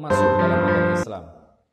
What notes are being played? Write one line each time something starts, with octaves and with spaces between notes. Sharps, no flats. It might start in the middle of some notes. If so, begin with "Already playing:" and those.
G2 C5
G2
F3
G2
F3